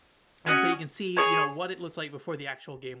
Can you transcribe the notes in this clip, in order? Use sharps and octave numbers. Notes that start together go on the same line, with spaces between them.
C#4 F#4 D#5 G#5
G#4 C#5 G#5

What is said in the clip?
And so you can see, you know, what it looked like before the actual game